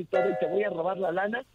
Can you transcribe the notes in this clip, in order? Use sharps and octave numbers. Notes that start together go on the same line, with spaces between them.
C5 D#5 F#5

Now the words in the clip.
y todo y te voy a robar la lana,